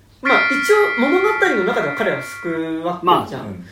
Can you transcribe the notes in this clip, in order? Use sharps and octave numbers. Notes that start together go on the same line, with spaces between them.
C#6 F6 A6 B6 C7 D7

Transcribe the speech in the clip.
まあ一応物語の中では彼らを救うわけじゃん、うん。